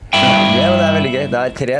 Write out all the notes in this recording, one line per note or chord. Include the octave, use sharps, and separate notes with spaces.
G2 E4 G5